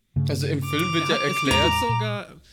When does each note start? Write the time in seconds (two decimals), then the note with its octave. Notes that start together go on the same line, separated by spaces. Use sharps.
0.16 G2 C#3 A3
0.66 D6 F7
1.51 E2 A2 G#3 A#5
1.89 A#2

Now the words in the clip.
Also im Film wird Er ja hat- es gibt erklärt. sogar.